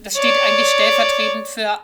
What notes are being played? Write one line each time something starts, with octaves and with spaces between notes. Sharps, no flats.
C#5 D5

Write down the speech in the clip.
das steht eigentlich stellvertretend für